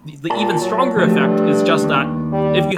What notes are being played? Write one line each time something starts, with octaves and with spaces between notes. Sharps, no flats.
A#2 A5
F#3
G2 F3 A3 A4
D#2
G3